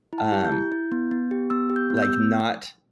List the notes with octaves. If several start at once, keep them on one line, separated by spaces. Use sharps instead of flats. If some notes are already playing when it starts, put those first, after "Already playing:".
E4
A5
G4
G6
E4
E4
B3
B3
G4
B3 E6
G4
G6
B3
G6
E6
B3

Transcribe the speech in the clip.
um like not